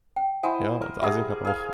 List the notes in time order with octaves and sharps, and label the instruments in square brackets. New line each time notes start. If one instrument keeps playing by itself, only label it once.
[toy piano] G5
[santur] E4 C5 D#5 [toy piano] E5 F#5 G#5
[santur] A#4
[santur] G3 G#4 A#5 [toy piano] E5 F#5 E6
[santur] G#4 F5